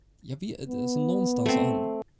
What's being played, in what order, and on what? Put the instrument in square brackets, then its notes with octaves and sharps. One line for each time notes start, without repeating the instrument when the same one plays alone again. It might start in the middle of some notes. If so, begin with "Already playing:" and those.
[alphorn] B3
[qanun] A3 C4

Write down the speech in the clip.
jag vet, alltså någonstans så han,